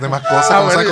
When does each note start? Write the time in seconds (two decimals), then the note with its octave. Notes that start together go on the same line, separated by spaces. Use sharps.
0.24 E5
0.28 F#5
0.32 A4
0.36 D6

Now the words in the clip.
demás cosas Ah, que nos bueno, han